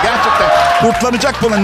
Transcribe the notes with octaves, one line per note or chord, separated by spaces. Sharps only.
C#6
D#6
D#5
F5